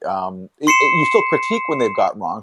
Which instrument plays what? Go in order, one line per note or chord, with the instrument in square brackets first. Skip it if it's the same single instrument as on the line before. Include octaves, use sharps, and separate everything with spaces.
[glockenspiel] C6 C7 C#7 E7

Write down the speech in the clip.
Um, it, it, you still critique when they've got wrong.